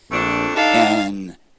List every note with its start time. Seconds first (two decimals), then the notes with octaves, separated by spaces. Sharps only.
0.11 A#1 F2 A3 D4
0.56 D4 D#4 G4 A4 F5